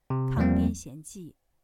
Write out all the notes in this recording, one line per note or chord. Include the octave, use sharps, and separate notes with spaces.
C3
E2 F3 G3 A#3 C4